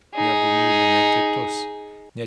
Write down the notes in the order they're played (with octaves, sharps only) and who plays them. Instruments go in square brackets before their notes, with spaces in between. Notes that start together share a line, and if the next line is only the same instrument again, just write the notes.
[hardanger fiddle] D#4 G#4